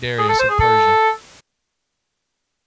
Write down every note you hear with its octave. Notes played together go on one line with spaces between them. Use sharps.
G#4
A4
C5
G#4
A4